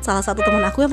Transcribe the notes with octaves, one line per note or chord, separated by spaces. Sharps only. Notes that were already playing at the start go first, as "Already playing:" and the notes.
D#5